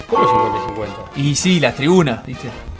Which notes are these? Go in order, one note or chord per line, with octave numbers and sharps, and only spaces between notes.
F#4 B4 A5 C#6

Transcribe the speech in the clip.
¿Cómo 50 y 50? Y sí, las tribunas, ¿viste?